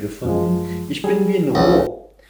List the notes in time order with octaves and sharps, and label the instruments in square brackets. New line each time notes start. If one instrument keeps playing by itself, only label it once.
[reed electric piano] F#2 F3 G#3
F#3 G3 G#4
[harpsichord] C#2 [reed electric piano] E3 F3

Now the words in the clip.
gefunden. Ich bin wie ein Rohr.